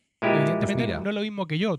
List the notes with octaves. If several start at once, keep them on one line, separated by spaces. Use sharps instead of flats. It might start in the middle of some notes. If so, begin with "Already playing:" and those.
A#2 G#3 E4 G4